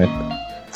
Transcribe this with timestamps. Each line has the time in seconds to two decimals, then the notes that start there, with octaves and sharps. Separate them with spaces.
0.03 D#3 A#3 C#4 D#5
0.31 F5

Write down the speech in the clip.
Ecco.